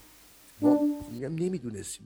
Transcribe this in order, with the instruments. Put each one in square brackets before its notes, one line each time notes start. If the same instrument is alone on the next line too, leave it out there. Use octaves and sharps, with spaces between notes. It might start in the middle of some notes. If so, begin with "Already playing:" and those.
[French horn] D4